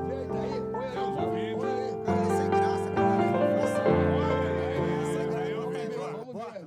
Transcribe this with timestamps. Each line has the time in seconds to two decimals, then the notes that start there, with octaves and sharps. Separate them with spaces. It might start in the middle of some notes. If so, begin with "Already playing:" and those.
Already playing: F2 C3 A3 G4 G5
0.29 C2 C3 A3 G4 G5
0.51 A4 A5
0.74 A4 A5
0.96 G4 G5
1.18 A2 A3 F4 F5
1.63 G4 G5
2.08 G2 F3 A3 F4 F5
2.30 G4 G5
2.52 G4 G5
2.96 A2 G3 G4 G5
3.19 F4 F5
3.34 C5
3.41 D4 D5
3.63 C5
3.75 D5
3.86 F2 D3 F3 A3 C5
4.23 A4
4.30 C5
4.76 D3 F3 A3